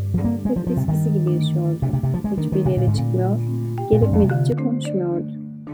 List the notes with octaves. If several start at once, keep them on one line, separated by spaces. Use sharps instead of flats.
F3
A#3
G#3
F3
F3
C3
D#3
C3
C3
C3
F3
G#3
D#3
D#3
C3
A#2
G#2
A#2
A#2
G#2
F2
C3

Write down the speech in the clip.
Hep eskisi gibi yaşıyordu. Hiçbir yere çıkmıyor, gerekmedikçe konuşmuyordu.